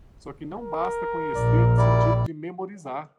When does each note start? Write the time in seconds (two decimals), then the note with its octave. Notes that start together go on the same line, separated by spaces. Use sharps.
0.59 A#4
1.35 A#1 D5
1.77 G3 E4 D5